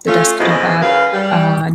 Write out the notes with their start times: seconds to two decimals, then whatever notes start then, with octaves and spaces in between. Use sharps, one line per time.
0.06 A3 C#4 F4
0.38 F#2 B2 F3 G#3 D#4 E4
0.81 F#2 C#3 B4 F5
1.12 G3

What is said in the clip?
the desktop app, uh,